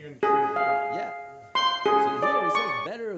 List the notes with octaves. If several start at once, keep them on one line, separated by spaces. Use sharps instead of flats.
G#4
F5
C6
G#4
D5
C#6